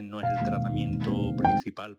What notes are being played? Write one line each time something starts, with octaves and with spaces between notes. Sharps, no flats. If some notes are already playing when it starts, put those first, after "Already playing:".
E1 F5
D#2 D#3 G#3 C4
E1
D#2 D#3 G#3 C4
E1
D#2 D#3 G#3 C4
E1
D#3 G#3 C4
G5